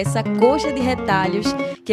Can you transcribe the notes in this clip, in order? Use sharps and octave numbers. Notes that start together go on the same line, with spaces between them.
C#3
G#3
A4
C#5
F#2
A#3
D#3
F3
C#4
C#5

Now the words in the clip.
essa coxa de retalhos que